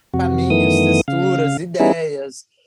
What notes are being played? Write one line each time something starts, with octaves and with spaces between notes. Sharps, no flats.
F2 C3 F#4
F#2 D#3 E3 A3 B3 D#6
C#3 F5
G3 B3 C#4 D#4 E4 G#4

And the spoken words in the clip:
caminhos, texturas, ideias.